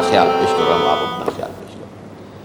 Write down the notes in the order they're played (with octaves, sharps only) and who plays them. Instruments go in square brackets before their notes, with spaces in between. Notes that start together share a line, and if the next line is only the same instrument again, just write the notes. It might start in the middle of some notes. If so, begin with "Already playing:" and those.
Already playing: [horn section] B2 F#3 A3 C4
B3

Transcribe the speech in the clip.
خیال پیش کر رہا ہوں، آپ اپنا خیال پیش کر رہے